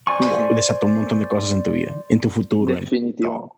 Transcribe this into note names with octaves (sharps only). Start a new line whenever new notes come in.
C5 D5 G#5 C#6